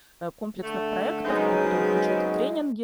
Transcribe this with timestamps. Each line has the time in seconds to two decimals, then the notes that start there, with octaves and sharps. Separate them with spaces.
0.63 D3 A3
1.24 C#3 F#3 G#3 B3 C4 D#4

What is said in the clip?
э, комплексных проектов, который включает тренинги,